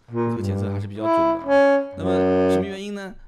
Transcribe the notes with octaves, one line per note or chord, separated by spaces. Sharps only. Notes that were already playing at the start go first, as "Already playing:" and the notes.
A#2
G2
E4
C#4
F#2